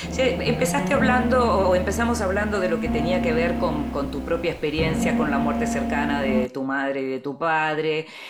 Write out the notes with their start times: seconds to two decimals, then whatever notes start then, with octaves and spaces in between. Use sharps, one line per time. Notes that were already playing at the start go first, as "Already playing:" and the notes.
Already playing: D#2 C#3 F3
0.46 D#3
0.62 F3
0.78 F#3
0.93 D#2 C#3 A3
2.86 C2 C3 A#3
4.78 C#2 C#3 F#3
4.94 A#3
5.11 A#3
5.26 A#3
6.23 A3